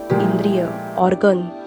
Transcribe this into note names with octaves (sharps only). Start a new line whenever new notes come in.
A#2 F3 G#3 G4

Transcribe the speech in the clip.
इंद्रिय ऑर्गन